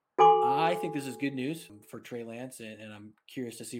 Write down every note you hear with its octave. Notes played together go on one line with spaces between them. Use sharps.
F#4 A4 G#5 C6 D6